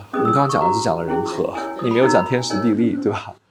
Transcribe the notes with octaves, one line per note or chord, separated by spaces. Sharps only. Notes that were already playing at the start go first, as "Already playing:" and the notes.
C#4 G#4 B4 D#6
E6
D#6
C#6
F#4 B4 A#5
C#4 E4 G#4
E4 A#4 C#5 G#5
G#5
D#6
B5
D#4 F#4 A#4 C#5 A#5
B5
B5
G#5
D#4 A#4 C#5 G#5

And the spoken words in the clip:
我们刚刚讲的只讲了人和，你没有讲天时地利，对吧？